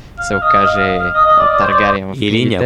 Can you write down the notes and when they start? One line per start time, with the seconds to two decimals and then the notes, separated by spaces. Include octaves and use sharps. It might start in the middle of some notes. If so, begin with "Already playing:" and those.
0.18 F5
0.32 F5
0.42 D#5
0.60 D#5
0.66 F5
1.14 D#5
1.25 D#5
1.38 D5
1.50 D5
1.61 C5
1.69 D5
1.77 C5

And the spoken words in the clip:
се окаже а, Таргариен в Или книгите.